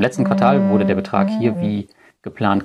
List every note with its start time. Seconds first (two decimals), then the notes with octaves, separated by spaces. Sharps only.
0.14 G3
1.16 G3
1.29 A3
1.42 A3
1.55 F3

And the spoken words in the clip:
letzten Quartal wurde der Betrag hier wie geplant